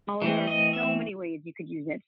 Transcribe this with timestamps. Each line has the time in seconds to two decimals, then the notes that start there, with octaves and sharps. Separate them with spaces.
0.22 E3 A3 C4
0.47 D#5
0.73 E5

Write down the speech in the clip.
Oh there are so many ways you could use it.